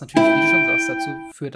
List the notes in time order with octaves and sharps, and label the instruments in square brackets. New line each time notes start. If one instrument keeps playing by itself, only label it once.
[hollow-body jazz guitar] E4 [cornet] G5